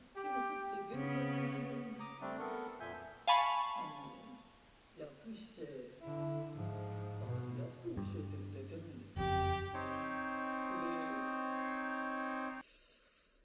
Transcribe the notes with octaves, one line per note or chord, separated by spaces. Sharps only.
G4
C#3 B3
A#5 D6 D#6
G3 A3 C4 D4
B3 A4 A#4
F2 A#2 E5 G#5 G6
F5 G#5 A5 B5 C#6
D3 E4
G#2 F3
B2
G2
F#1 F2 G4
C4 D#4 C5 C#5